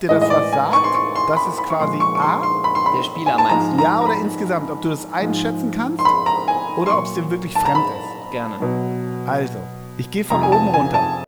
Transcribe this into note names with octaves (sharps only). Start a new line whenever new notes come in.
A2 E3 G#3 D#5
D#5
D5
G#5
C#6
C6
C#6
C6
B5
B5
C#6
A#2 F3 G#3 C6
C#6
C#6
C6
C6
B5
C6
B5
G#5
A5
G#2 F3 G#3 A#5
A#5
A#5
B5
G#2 F3 G#3
C6
B5
A#5
G#5
C6
A#2 F#3 C#6
A5
A#5
B5
B2 F#3
F2 C3 F3 A#5
G#5
A5
G#5
A5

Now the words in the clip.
dir das was sagt. Das ist quasi A, Der Spieler meinst du? ja oder insgesamt, ob du das einschätzen kannst oder ob es dir wirklich fremd ist. Gerne. Also, ich gehe von oben runter.